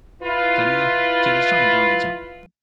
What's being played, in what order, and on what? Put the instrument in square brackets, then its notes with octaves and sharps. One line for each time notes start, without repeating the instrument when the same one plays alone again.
[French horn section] E4 F4 B4